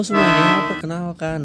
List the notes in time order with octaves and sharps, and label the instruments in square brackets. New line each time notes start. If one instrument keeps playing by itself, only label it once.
[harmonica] D3 D#3 [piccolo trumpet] E5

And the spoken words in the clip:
semuanya, perkenalkan